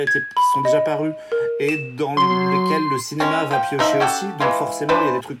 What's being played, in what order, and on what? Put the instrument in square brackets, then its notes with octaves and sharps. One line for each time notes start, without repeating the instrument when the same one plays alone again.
[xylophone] G#6
B5
D#5
A#4
E7
[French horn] F#3 [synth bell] C6
[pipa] D#3 G#3 C#4
F3 G5
F3 D#4 E5
C#4 F#4 G4 A4
E3 G#3 F4
E3 D4 B4 C5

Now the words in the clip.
été, qui sont déjà parus et dans lesquels le cinéma va piocher aussi. Donc forcément, il y a des trucs